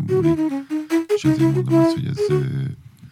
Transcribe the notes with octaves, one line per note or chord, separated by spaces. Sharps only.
F#4
E4
D#4
C#4
D#4
E4
G#4
D#4
E4
F#4
E4
G#4
F#4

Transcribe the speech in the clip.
múlik, és ezért mondom azt, hogy ez